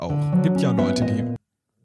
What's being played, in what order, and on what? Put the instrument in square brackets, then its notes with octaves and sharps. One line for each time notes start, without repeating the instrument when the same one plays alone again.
[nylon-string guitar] D3
F#3
C#4
B3 E5
A#2 D#5